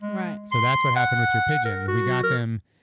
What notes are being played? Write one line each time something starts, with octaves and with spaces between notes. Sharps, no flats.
G#3
C6
F#5
A#4
F#4
A#4